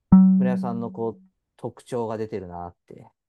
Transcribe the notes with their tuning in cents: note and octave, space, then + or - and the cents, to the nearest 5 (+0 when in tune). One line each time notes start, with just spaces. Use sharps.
F#3 +35